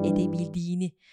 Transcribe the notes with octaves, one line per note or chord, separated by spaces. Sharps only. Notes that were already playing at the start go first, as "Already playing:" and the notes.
Already playing: G2 E3 G3